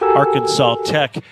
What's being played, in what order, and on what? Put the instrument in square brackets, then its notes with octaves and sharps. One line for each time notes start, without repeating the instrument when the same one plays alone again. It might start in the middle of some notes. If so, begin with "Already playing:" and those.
[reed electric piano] F#4 G4 A4 A#4 G#5 E6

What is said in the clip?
Arkansas Tech